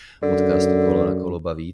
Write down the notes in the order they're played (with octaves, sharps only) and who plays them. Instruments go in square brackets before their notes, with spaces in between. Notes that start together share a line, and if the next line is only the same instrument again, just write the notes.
[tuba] F#2 [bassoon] D3